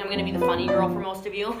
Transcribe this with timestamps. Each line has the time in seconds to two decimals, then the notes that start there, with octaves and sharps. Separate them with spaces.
0.15 F2
0.35 F3
0.41 B4
0.54 G1
0.68 D5
0.74 F3